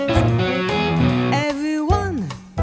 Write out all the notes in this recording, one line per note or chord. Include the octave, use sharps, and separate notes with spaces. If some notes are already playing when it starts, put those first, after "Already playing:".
A#2 E4
F#3 F#4
E2 G#4
B2 F#3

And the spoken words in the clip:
Everyone,